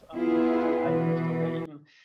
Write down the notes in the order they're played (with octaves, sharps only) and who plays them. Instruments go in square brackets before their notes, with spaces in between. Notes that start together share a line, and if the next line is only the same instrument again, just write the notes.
[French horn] B3 [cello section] E4 F4 G#4
[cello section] B2 E3